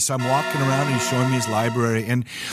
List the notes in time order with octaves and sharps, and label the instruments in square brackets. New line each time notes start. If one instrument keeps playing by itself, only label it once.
[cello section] F#3 B3 F#4 [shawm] F4 [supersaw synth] E5 A#5